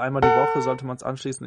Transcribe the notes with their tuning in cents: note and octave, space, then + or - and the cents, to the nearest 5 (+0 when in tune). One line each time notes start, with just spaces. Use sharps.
A4 +40 F#5 +0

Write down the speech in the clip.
einmal die Woche sollte man es anschließen.